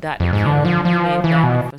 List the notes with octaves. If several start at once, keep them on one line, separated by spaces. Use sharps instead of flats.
F2
G#2
D3
F3
F3
E3
B2